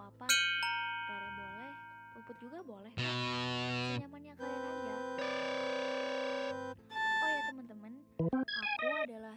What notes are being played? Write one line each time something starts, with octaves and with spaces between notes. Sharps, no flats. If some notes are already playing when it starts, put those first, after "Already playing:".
F6 G6 C#7 D#7 F#7 G7
A#5
B2
C4 B4 G6
C#5 D5
A5
E3
C4
G#6
G#5
D#5